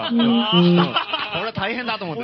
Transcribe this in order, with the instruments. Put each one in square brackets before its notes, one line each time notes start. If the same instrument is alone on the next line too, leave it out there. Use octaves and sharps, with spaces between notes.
[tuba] A#3
F3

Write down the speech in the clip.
うこれは大変だと思って。